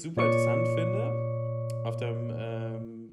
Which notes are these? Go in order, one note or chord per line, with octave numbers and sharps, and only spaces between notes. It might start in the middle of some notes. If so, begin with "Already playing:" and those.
A#2 C#5 D5 C#6 C#7